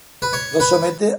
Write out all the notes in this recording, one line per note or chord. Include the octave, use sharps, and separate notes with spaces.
B4
C#5
B4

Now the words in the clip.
lo somete